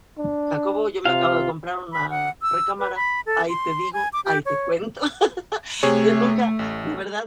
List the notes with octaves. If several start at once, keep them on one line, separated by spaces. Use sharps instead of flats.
D4
C3 F4 F5
B5
F#5
E6
B4
B5
A4
C6
G#5
D6
G4
C#5
C3 A3 G#4 C#5
A1